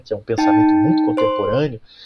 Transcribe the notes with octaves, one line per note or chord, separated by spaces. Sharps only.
D#4 G5 A5
C5 C6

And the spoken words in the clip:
Que é um pensamento muito contemporâneo.